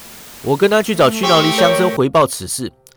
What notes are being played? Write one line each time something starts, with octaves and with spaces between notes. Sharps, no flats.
A3
C4 G4 C#6
A#4 C#5 G6